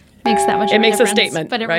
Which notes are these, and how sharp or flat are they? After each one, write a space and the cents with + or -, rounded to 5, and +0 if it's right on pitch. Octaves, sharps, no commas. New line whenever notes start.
G4 -5 E5 +45 G#5 -20